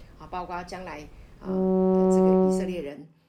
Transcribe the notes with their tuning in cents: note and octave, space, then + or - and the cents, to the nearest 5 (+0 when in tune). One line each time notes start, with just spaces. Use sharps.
F#3 +20